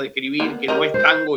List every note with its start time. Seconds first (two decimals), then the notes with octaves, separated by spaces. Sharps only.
0.40 A#3 B3
0.68 G4 A#4 D#5
0.94 C5